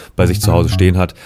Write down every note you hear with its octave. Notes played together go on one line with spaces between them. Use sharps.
A#2
G#2
G#2
A#2
F#2